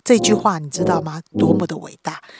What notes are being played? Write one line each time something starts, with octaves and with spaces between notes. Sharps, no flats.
B1 A#2 G3 C4 F4
A1 G#2 D#3 F#3
G#2 D#3 G3 B3